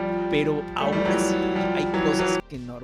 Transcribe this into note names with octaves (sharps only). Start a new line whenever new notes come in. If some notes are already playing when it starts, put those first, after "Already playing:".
Already playing: F3 G3
G3 A3
F3 G3
E3 F#3
F3 G3
E3 F#3
E3 F#3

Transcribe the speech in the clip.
pero aún así hay cosas que